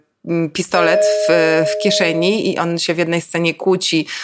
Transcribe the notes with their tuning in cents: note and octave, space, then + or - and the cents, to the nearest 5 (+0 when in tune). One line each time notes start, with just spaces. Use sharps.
G#4 +30 D#5 +0